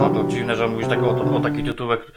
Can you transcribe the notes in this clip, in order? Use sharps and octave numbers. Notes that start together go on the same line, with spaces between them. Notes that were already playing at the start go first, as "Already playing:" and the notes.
Already playing: B2 D3 E3 F#3 G3
C3
B2
C3
D3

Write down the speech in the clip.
no. to dziwne, że mówisz tak o, o takich tytułach,